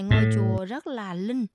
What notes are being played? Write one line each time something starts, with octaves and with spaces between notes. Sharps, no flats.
A2